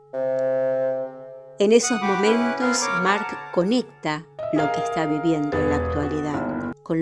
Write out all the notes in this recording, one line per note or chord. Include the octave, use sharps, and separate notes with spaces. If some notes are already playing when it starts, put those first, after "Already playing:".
C3
F#5 D#6 F#6
F#4 G4 B5 D6
C#4 E4 B4 F#6
B3 C4 A#4 F5
A#4 C#5 D6
F#5 A5 A#5
D#5 E5
G#4 A#4 F5
E1 B3 G#4 B4 A6
F#4
G1 D#2 E4